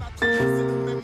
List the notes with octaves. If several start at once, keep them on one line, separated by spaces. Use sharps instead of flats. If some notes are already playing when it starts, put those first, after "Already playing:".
A#3 A6
C3